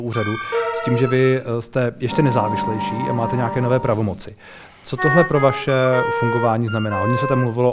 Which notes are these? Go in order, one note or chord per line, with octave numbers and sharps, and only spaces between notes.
D6 G6 C#7
A#4 E5
E6
D2 G2 G3 C#4 A#5
F#4
G#4
D6
A#4
F6
C5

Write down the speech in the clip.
úřadu, s tím, že vy jste ještě nezávislejší a máte nějaké nové pravomoci. Co tohle pro vaše fungování znamená? Hodně se tam mluvilo